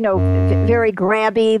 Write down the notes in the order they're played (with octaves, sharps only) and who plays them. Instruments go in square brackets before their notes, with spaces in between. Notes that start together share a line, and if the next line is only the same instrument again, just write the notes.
[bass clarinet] F#2